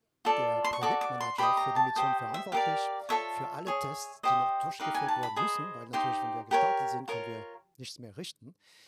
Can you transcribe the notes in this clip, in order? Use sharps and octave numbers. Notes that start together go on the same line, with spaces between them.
F4 A4 D5
C6
C#6
F#4 A4 D5 D6
D6
C6
G4 C5 D#5 B5
A#5
A5
G4 C5 D#5 G5
E5
G4 A#4 D5 F5
F4 A4 C#5 E5
G#4 C#5
G4 C5 D#5
D#4 G4 B4 F5
G#5
A5
B5
G#4 C5 D#5
D#4 G4 C5 C6
G4 A#4 C#5
F4 A#4 C#5